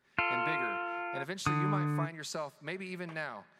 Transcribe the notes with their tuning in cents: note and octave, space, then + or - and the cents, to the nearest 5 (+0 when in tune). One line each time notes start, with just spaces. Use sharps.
F4 -5 A4 +25
D3 +15 D#6 +0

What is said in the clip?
and bigger. And eventually you might find yourself, maybe even now,